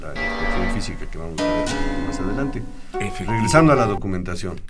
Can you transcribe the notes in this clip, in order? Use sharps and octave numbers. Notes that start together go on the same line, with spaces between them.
E2 G2 C#3 A#3 B6
F3 A3 D4 A#4 B4 D#5
G2 C#3 A3 B3 C4 F#4
F#4
A#5
F#4
G4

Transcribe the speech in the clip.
la inspección física que vamos a ver un poquito más adelante. Regresando a la documentación.